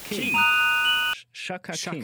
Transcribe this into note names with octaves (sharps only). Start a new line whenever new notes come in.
D#7
A#5 D#6 F#6 F7
F#7